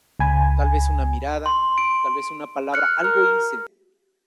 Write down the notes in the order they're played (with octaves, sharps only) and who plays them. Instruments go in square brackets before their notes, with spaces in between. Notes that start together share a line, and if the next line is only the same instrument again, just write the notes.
[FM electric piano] C#2 G#5 B5
[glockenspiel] C6
D7
[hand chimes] F6 F#6 C#7
[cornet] A#4 [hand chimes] F6